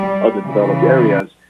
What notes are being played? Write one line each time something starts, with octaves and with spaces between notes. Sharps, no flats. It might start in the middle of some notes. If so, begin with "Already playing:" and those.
Already playing: G3
C#3 E3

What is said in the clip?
other developed areas.